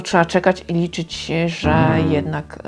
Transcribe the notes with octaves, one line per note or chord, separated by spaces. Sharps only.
E2
A2
C3
A2
F#2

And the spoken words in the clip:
trzeba czekać i liczyć, że jednak